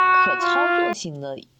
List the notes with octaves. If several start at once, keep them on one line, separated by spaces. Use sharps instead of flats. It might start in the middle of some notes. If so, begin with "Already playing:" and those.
Already playing: F#4
F4